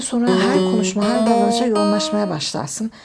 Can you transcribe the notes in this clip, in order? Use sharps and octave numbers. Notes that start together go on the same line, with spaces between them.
F#3
G3
F#3
G#3
A3
A#3
D#4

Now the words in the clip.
sonra her konuşma, her davranışa yoğunlaşmaya başlarsın.